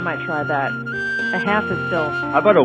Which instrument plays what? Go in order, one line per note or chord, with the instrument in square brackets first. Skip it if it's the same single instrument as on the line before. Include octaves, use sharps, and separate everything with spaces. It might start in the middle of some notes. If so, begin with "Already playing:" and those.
Already playing: [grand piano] C3 D4 [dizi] F6
[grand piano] F4
C3
A#3
[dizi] F6
[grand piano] G4 [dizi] G6
[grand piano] A#3
[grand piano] F2 [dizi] F6
[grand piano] C3
F4
D4
F3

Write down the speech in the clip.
might try that. A half is still. How about a